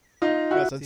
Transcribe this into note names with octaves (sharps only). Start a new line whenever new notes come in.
D#4 F4
E4 F#4